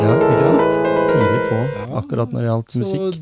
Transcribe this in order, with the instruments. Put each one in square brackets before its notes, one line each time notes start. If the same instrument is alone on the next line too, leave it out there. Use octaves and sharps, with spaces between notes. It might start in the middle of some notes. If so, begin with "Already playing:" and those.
Already playing: [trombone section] A2 E3 G#3 [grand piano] C5
[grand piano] A#4
A4
A#4
A#4
B4
C5
B4
A#4
B4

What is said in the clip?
Ja, ikke Ja. sant? Tidlig på, akkurat når det gjaldt Så musikk.